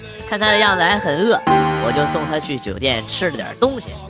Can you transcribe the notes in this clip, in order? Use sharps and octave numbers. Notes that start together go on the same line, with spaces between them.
C5 A5 G#6
D#2 G4 G5 C6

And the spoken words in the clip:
看她的样子还很饿，我就送他去酒店吃了点东西。